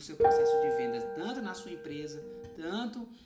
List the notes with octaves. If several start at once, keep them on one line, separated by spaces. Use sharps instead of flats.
A#4 G5